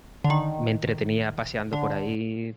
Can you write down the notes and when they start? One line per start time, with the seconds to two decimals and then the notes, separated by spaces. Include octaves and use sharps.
0.24 D3
0.30 D#3
1.73 D3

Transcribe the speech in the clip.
me entretenía paseando por ahí.